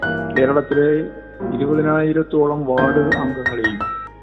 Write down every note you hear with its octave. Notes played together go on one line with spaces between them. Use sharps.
G2 E3 A#3 F#6
A#6
G6
B1 A#2 G3
E2 D3 A#3 C#4 G6
A#6
A#6
A#6
E6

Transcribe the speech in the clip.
കേരളത്തിലെ ഇരുപതിനായിരത്തോളം വാർഡ് അംഗങ്ങളെയും